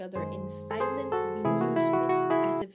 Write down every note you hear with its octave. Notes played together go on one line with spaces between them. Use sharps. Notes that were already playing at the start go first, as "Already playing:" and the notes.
F#2 D#3 G#3 G#4 C5
A4
G#4 C5
F#4 A4
C3 E3 A3 E4 G#4
F#4
E4
F#4
F#4
E4 G#4